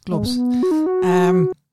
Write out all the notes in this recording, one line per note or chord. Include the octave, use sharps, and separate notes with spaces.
G#3
B3
F#4
D#4
F#4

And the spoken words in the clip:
klopt. Ehm,